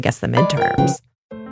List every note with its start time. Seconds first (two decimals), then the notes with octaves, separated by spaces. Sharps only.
0.37 D#3 G#3 D5 B5
0.57 F4 A#4 G5
0.78 C#3 F3 F4 B4 G5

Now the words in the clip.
guess, the midterms.